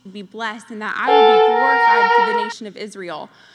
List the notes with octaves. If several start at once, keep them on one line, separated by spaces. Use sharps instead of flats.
A4 B4 F#5 G#5
A#4